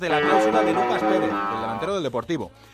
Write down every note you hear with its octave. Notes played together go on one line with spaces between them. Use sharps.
D3
G2
G#2
G#2
A#2
G#2
G2